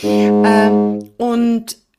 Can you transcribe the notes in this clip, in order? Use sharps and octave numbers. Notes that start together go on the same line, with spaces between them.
G#2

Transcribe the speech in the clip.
Ähm, und